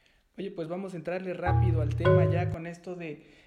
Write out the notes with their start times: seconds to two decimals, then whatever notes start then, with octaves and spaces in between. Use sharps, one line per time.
1.46 E2 A#2
2.05 G#2 D#3 F#4 C#5